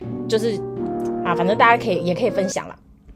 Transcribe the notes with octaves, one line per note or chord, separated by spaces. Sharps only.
B2 G3 A#3 D4 F#4
G4
G3 A#3 D#4 F4
F4
A#4
B2 G3 C4
C5
G3 C4 E4 C#5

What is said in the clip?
就是啊，反正大家可以也可以分享了。